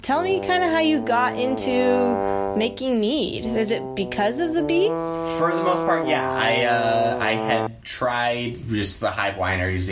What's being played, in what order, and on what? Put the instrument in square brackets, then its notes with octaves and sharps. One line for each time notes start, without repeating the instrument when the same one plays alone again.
[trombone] G2
A2
G2
B2
C3
B2
D3
E3
C3
B2
A2